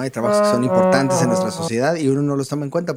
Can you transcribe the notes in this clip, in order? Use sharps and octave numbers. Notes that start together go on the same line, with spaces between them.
G#3
F#3
F#3
E3
F#3
E3